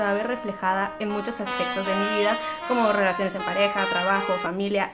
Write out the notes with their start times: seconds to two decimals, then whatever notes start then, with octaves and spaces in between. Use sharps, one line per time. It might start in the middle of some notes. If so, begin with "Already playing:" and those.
Already playing: D#4
0.69 D#4
1.09 C#4
1.46 B3
1.85 D#4
2.62 F4
3.39 G#4
3.77 A#4
4.15 G#4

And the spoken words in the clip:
va a ver reflejada en muchos aspectos de mi vida, como relaciones en pareja, trabajo, familia,